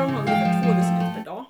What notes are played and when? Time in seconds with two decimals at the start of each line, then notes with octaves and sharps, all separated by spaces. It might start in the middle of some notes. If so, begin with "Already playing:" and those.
Already playing: E3
0.08 C#3
0.27 G#3 F5 G5
0.45 F3
0.63 F3
0.81 A3
1.00 A3